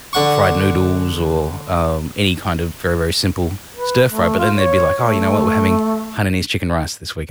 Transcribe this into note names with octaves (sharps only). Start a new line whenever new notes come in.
D3 F#5 C#6
B4
A3
F4
C#5
A3
A3